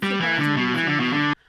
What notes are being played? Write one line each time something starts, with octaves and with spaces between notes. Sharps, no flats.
G3
E3
D3
B2
E3
D3
B2
D3